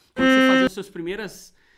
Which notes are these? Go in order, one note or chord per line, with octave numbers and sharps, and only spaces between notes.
C4